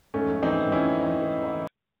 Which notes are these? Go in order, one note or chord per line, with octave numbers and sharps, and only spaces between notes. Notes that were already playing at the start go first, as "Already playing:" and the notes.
G#2 A3 C#4
E3 C4 D#4
C#4 E4